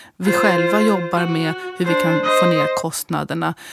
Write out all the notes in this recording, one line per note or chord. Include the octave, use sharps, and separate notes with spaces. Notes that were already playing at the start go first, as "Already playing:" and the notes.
F4 C5
F#4
D4 C5
C5 D#5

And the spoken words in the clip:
vi själva jobbar med hur vi kan få ner kostnaderna